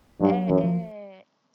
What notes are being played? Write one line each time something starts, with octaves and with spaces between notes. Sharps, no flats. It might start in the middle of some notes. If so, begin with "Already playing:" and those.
G2 F#3
F#2 E3
F3